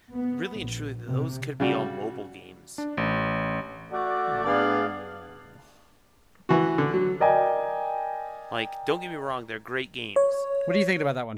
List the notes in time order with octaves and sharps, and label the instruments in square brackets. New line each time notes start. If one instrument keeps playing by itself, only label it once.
[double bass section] B3
A#1
C3
[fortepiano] C#3 G3 F#4
[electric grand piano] D4
A1
[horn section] A3 F#4 A4 D5
B3 D4 G#4 D5 F5
[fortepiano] E3 F#4
D3
F#3
[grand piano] A#4 D5 D#5 G5 G#5
[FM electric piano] C#5